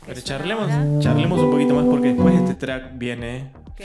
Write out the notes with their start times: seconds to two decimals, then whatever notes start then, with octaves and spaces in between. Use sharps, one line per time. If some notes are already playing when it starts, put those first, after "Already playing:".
0.62 D3
1.04 A#2
1.34 B3 G4 B4
2.18 C#3 F#3 B4